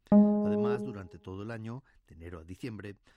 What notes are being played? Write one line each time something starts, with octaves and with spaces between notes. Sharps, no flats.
G#3